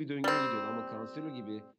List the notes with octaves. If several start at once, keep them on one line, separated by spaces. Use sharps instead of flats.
G3 C4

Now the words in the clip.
bir döngüye gidiyordu. Ama Cancelo gibi,